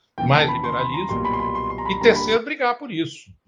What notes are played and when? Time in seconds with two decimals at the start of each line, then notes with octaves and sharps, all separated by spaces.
0.18 D#2 C#3 E3 G5
0.33 A5
0.48 B5
0.64 C6
0.79 B5
0.94 A#5
1.09 B1 A#2 G3 A#3 C6
1.25 B5
1.33 C6
1.40 B5
1.55 C6
1.70 C6
1.78 A#5
1.85 B5
2.00 G2 D3 G3 A#3 A#5
2.16 B5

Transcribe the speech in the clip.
mais liberalismo. E terceiro, brigar por isso